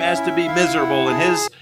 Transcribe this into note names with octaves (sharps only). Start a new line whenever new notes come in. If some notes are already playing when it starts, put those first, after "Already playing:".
Already playing: C#4 E5
E4
E4 F5
E4 F#5
G#4 A5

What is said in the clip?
as to be miserable. And his